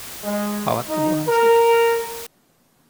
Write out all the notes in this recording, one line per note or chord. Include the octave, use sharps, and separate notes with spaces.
G#3
D#4
A#4